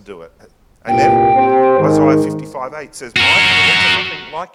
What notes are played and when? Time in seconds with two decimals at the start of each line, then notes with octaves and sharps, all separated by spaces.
0.88 C2 G2 A#2 G5
1.36 C4 G4 C5
1.79 G#2 D#3
3.17 F#4 A#4